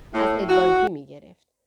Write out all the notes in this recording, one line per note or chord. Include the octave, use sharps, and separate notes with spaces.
A2
F#4